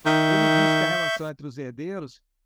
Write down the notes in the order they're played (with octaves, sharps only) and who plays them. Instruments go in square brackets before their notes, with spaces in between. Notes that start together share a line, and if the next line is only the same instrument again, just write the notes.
[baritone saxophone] D#3 [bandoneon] E5 C#6 G6